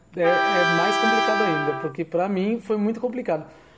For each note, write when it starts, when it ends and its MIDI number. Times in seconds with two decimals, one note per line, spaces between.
0.24 1.90 64
0.24 1.90 67
0.24 1.90 79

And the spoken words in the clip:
é, é mais complicado ainda. Porque para mim foi muito complicado.